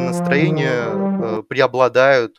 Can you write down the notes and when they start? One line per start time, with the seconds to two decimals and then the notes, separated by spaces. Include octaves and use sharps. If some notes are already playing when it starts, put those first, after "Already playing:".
Already playing: F3
0.40 D#3
0.80 G3
1.19 F3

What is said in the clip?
настроения преобладают